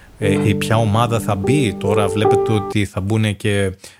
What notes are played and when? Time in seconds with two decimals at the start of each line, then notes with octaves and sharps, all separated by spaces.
0.22 G2 D3 A4
1.44 G4
1.85 A4
2.25 G4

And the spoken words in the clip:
ε, ποια ομάδα θα μπει. Τώρα βλέπετε ότι θα μπουν και